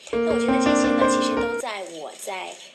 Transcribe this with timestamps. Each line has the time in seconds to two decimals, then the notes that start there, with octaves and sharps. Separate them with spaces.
0.13 A#3
0.30 A#3
0.48 C4
0.66 D4
0.84 D4
1.01 C5
1.37 A#4